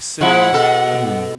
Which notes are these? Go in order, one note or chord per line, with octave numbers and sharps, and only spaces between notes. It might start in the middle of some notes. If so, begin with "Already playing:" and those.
F3 G#3 E4 F#5
B2 A4